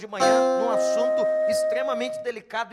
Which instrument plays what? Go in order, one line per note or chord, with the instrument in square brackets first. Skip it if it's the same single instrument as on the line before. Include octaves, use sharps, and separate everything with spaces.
[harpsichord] C4 F4 C5
[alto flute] D#5